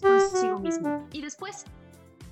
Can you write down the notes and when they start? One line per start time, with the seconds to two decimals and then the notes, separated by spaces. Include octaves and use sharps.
0.04 G4
0.33 F#4
0.63 E4
0.82 D4